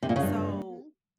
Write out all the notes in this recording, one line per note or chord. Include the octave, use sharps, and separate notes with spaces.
C3
A#2
C#3
G2